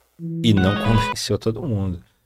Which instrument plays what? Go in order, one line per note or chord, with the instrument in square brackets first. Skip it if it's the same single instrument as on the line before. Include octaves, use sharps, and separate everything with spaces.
[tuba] E3
[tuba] G#3 [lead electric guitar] F#5
[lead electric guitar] D#5
C#5
B4
B4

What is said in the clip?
e não convenceu todo mundo.